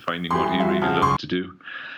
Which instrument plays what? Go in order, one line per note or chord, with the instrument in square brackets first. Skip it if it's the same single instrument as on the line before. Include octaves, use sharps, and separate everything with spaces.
[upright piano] F2 E3 G4 [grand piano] B5 [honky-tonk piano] C6
[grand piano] G3
[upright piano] F#4 E5
[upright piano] C#3 F3 G#3 [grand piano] F#5 A5 F6
[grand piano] F#1 [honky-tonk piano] C6 C#6